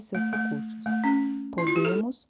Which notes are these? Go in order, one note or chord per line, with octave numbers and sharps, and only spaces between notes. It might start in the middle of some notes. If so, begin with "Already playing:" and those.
A3
A3
A3
C#4
E4
F4
G4
A4